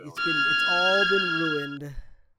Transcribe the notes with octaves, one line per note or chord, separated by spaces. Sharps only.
F6 G#6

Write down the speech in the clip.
it's Alex. been it's all been ruined.